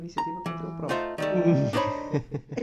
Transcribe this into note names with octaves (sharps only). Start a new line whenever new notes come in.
A#5
E3
A3 D#4 F4 C5 E5
D#3 G3 A3
D4 D#4 A4 C5 C#5 B5